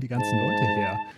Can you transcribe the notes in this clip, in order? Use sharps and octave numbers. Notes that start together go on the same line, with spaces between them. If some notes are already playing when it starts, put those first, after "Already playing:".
G#2 A5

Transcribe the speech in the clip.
die ganzen Leute her?